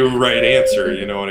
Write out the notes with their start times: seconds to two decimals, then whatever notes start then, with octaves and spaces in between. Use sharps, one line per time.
0.23 C5
0.33 D5
0.42 C5